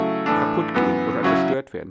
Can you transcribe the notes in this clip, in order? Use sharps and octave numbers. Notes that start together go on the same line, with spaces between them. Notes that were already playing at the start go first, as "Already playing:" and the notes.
Already playing: C#3 F#3 A3 E4 A4
A2 E3 A3 D4
F#2 E3 B3
C#3 F#3 C#4 E4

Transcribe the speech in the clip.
kaputt gehen oder gestört werden.